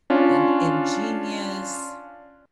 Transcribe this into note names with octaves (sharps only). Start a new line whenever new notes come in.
C#4 D4 F4